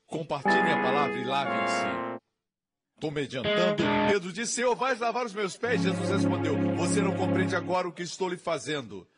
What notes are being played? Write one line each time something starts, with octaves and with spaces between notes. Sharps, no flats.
C#2 G3 B3 E4 G#4 G#5 A6
A#2 G#3 A3 C4 C#5 F5
G#3
G#3 D4
G#2 F3 C#4